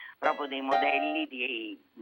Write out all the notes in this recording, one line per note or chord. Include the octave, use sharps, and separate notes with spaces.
C#5 E5
D#5 F5 G5